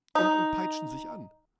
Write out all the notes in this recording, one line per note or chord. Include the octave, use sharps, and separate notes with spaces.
D#4